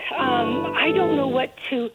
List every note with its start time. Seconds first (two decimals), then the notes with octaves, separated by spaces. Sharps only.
0.15 G1 G2 E3 A3 F#4
0.50 B4
0.84 A1 G2 E3 A4